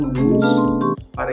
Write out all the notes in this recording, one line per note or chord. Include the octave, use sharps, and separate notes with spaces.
C3
A3 C4 C#4 G#4
A4 D#5
B3 D4 B4 F5 A5 F6
C6
E3 G4 C6 C#6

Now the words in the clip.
luz para